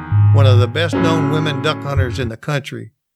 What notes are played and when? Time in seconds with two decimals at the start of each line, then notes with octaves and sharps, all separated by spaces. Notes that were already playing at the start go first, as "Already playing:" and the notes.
Already playing: E2 D#3
0.12 G#2
0.93 A2 F#3 C#4
1.97 F#2